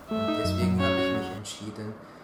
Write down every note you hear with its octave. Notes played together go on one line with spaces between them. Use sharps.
A3 E5
D#4
F#2
F#3
C#4 C#5
F#4
F#3